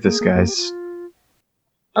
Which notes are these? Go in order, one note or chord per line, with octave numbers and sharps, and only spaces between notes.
A#3 G#4
A#3
A#3 G4
G4
F4